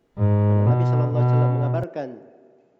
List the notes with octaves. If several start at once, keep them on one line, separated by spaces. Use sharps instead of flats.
G#2
B2
B2